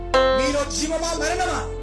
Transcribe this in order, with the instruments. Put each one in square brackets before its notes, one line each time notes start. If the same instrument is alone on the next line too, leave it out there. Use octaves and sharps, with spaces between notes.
[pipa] C4